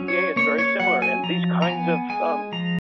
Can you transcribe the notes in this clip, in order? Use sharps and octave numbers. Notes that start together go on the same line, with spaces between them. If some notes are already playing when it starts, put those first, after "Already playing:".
Already playing: F#3 C#4
C#5
A#3 C#5
C#5
F#3 F#5
G#5
F3 A#5
A#5
B3 G#5
G#3 G#5
F3 A#5